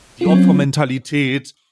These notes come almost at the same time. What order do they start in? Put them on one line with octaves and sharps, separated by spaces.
F4 F#3 C4 C#4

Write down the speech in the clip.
Die Opfermentalität,